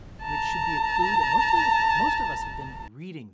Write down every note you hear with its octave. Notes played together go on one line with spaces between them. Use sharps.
A5 A#5